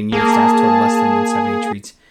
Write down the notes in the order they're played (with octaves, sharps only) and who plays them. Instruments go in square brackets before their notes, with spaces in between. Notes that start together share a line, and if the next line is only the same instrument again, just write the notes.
[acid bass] A#3 [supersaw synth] G#4 [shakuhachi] A5